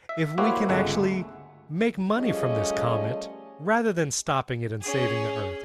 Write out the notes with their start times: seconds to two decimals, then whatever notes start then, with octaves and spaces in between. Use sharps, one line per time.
0.09 E5
0.38 A#3 E4 F#4 G4 C5 C#5
0.69 G1 C#2 G#3 A3 E5 F#5
2.17 F3 G3 A3 C#4 G#4 D#5
4.81 C#4 G#4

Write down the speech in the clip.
if we can actually make money from this comet rather than stopping it and saving the earth.